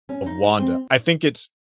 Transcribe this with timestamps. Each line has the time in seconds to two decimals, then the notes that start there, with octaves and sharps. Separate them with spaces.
0.09 C#4
0.26 D#4
0.43 G#3
0.59 C4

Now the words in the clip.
of Wanda. I think it's